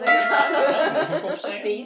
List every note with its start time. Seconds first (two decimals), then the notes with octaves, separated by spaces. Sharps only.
0.07 E5 F5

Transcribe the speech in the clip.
zeg maar. Opzeggen?